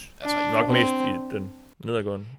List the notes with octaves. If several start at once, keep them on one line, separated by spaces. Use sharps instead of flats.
D4
C4